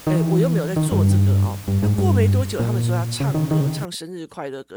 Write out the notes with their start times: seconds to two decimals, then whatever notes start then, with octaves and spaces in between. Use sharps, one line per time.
0.07 D#3
0.16 E3
0.76 D#3
0.92 G2
1.68 G2
1.83 G#2
1.98 G2
2.59 A#2
3.20 C#3
3.35 D#3
3.51 D#3
3.60 C#3